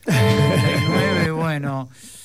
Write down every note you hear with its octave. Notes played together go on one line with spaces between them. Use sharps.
G2 D3 A3 C6
G2 D#3 A3 C4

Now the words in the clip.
39, bueno,